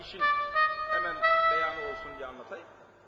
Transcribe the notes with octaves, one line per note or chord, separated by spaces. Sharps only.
D5
D#5
D#5
E5